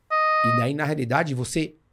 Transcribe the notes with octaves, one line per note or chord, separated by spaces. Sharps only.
D#5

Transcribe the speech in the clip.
E daí, na realidade, você,